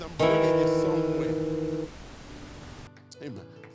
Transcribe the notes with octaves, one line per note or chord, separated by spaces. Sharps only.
D#3 E3 E4